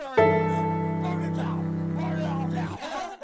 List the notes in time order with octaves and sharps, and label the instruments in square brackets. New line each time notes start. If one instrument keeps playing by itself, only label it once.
[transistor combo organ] G2 E3 [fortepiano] A4 E5